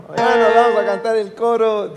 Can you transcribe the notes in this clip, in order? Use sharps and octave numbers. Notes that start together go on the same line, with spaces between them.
A#3 A#4 A5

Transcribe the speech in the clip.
Hermanos, vamos a cantar el coro.